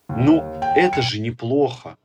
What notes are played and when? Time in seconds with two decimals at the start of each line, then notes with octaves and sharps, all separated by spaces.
0.09 D#2
0.62 G5
0.93 C#7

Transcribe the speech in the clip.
Но это же неплохо.